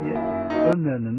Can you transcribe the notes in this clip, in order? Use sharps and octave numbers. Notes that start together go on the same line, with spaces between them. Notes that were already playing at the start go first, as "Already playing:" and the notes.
Already playing: F#2 D#3 F#3 A#3
F#2 E4
D#3 F#3 A#3 D#4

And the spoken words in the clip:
diye önlerini